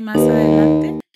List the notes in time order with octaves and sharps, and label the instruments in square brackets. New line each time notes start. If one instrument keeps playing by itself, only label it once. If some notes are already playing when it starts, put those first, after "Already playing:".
[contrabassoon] D#2 [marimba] D#4 G4 B4